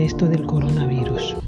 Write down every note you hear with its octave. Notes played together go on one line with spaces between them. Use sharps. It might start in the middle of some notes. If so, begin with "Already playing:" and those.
Already playing: A#2 F#4
D3
D3
D#2
A#3
A#2 F#4
A#2 G#4
F3 A4